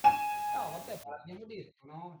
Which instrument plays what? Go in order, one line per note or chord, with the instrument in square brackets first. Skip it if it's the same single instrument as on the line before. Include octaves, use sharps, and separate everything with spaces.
[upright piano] G#5 E7